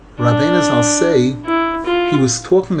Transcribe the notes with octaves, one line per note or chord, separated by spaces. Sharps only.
D4
E4
F4